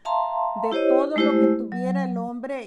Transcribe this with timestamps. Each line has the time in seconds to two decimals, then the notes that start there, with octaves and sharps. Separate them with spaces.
0.05 E5 F5 A5 A#5 C6
0.72 E4 G4 C5 C#5 D#5
1.16 G#3 A3 E4 G4 C5
1.72 F#3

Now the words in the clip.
De todo lo que tuviera el hombre